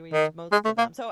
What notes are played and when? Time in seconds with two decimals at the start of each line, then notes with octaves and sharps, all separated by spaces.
0.13 D#3
0.52 G#3
0.65 A3
0.78 A#3